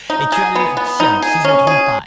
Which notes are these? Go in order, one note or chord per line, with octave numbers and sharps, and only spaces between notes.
D#4
G#4
B3
B3
D#4
G#4
C#4
G#4